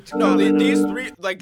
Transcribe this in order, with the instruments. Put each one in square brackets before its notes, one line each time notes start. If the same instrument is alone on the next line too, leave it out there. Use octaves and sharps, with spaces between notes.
[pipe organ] G3 B3 D4 A4 A#4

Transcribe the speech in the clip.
t- no the, these three like